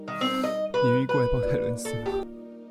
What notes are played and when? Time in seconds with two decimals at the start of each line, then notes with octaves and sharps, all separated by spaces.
0.08 D#3
0.21 C4
0.44 D#5
0.74 B4
1.09 B4
1.85 A4
2.06 G4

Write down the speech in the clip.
你愿意过来抱泰伦斯吗？